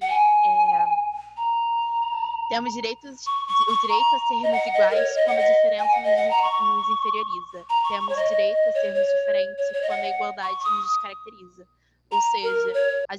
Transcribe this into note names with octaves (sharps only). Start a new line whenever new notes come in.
F#5
G#5
A#5
C#6
C#6
C#6
A#5
D#5
F#5
D#5
A#4
C#5
D#5
F#5
D#5
G#5
F#5
D#5
F#5
A#5
C#6
A#5
C#6
C#6
C#5
D#5
D#5
D#5
C#5
C#5
C#5
C#5
D#5
F#5
C#6
C#6
D#6
A#5
A#4
C#5